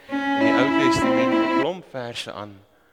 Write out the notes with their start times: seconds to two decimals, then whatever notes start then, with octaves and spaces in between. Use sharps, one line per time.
0.10 C#4
0.41 E4
0.71 E4
1.02 C4
1.32 E4